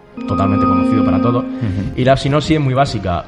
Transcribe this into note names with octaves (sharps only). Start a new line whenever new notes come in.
A#3 C4 D#6